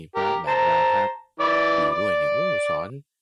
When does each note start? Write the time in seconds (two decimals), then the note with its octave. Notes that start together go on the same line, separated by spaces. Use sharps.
0.16 G4 A#4
0.47 C5 A5 A#5
1.40 E3 D5 D6
1.92 D5 D6